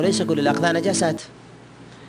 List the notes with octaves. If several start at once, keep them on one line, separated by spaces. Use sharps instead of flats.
A2
E3 A3 C#4 E4
A2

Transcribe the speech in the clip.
ليس كل الأقذى نجاسات.